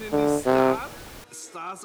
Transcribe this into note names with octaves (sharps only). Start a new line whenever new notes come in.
D3
C3